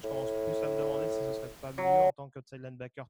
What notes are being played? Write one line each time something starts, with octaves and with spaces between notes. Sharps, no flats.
A2
F#3